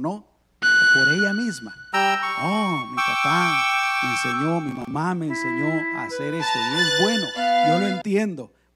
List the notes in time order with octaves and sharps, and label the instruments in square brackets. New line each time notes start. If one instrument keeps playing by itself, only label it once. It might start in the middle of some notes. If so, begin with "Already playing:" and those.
[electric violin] F#6
[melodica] G3 G5 A#5 E6
C#6
G5 C#6 D6 E6
[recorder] E4
B4
[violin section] A5 A#5
F#6 A6
[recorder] B3 [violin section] F5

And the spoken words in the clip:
¿no? O por ella misma. Oh, mi papá me enseñó, mi mamá me enseñó a hacer esto y es bueno, yo lo entiendo,